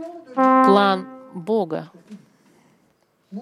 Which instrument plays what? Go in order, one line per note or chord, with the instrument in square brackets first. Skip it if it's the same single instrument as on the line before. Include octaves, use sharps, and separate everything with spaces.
[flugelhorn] C4